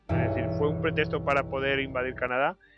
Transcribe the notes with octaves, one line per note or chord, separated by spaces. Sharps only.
B1 E2 G2 E3